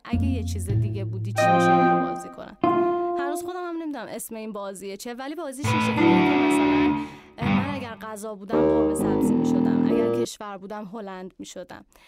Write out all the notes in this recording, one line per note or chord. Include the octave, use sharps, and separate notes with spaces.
F2 A#3
A2
F3 C4 D#5 G5
F4
A2 B4
F#3 D4 E4 F#4 A5
D2 G2
D#2
G#1
E1
A#2